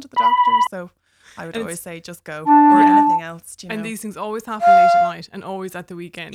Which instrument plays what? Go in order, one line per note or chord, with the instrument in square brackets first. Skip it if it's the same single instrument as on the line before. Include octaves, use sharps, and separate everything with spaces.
[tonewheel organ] B5
[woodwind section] D4 [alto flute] A5
[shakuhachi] F5